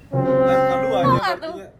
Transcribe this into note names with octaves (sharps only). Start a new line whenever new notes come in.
C#2 C#3 F#3 C4 C#4 F#4
C3 F3 A#3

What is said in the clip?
lab keduanya Tong berarti nya.